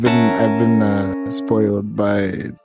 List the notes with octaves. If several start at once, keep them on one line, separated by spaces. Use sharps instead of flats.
C#4 A#4 E5 F#5 A5